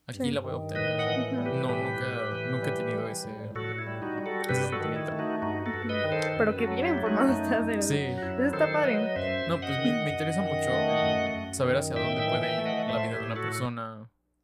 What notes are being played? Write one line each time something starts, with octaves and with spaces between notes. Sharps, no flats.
G2
D#3
A2 B4 D#5
D#5 F#5
E3
G3
G4 B4
A2 G4 B4
A2
E3
G3
G3
A2
A2 F#4 A4
E4
G3
D#4 F#4
G3
F#4 A4
G2 G4 B4
F#4 A4
D#3
E4
A3
D#4 F#4
G2 D#4 F#4
F#4 A4
G2
B4 D#5
D#3
A4 C5
F#2
B4
F#4 A4
F#3
E4 G4
A3
D#4 F#4
F#2 D#4
F#2
F#3
F#4
F#2 E4
D#3 A4 C5
F#3 B4 D#5
D#5
F#2 C5 E5
F#2
D#5 F#5
D#3
F#2
D#3
A3
F#2
F#2
D#3
A2 E5 G5
E5 G5
E3
E5 G5
A3
D#5 F#5
A2 C5 E5
E4 G4
A2
F#4 A4